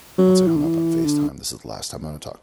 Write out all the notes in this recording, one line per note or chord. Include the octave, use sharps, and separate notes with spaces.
F#3
E3
D3
E3
D3